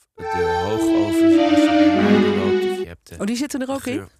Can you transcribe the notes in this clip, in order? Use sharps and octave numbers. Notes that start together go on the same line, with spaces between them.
A4 G5
E4
D4 D#4 D5 F5
G3 G#3 B3 F#4 G#4
F#4